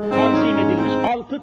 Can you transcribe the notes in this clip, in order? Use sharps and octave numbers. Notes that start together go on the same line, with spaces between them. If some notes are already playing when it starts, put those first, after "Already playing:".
Already playing: G#3
G#2 C4
C#4 D#4
G#2
G#3 C4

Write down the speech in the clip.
tanzim edilmiş. Altı